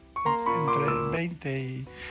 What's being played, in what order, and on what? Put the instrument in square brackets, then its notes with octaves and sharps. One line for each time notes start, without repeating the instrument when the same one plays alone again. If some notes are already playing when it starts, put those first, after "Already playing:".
[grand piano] C#6
A#3 A#5 C6
A#2 B5 C#6
A#2 C6 D6
A#2 D6 E6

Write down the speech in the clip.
entre 20 y,